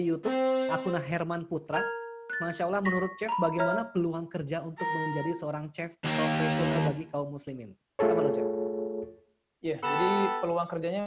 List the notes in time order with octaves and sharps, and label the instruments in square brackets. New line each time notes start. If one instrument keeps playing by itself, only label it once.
[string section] C4
[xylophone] A#4 A#5 F6 G#6 F7
F#6 A6
C#6 A#6 B6
A#5 B5
C#5 E5 A#5 F6
[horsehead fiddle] A#4
[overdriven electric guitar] D#2 A#3
[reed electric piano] A3 F4 G#4 A4 C#5
[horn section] B3 G4 A4 A5